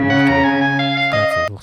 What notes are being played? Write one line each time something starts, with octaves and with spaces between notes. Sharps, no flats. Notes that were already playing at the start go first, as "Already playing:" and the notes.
Already playing: C#3
F#5
A#5
G#5
G#5
F5
F5
D#5
D#5